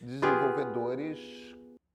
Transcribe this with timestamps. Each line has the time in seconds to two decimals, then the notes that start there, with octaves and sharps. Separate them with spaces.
0.22 B3 F4 G4 G#4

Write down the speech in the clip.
Desenvolvedores